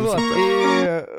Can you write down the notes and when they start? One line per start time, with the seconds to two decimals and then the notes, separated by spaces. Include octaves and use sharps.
0.17 A#3 A#5 C#6
0.33 A#3
0.48 A#3
0.61 C#4 D6
0.70 C#6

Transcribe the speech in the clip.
вот, и